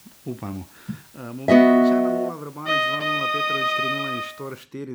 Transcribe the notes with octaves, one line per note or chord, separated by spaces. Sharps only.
B3 F#4 D#5 E5
D#5
D#5 D#6